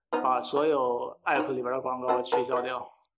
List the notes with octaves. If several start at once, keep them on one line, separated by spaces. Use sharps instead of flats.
F3 B3 D#4
F3
D#4 C#5
C4 F#4 A5
B4 A5
F#4 B4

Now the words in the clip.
把所有 App 里边的广告取消掉。